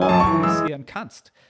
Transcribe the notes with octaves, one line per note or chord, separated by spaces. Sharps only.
G#5
F#2 A5
C#6
E3
G#3 E6